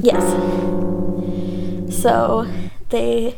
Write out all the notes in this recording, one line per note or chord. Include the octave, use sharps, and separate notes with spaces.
G2 F3 F#3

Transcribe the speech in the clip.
Yes. So they